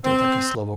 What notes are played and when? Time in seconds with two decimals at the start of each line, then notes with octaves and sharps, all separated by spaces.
0.05 C4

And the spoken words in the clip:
to je také slovo,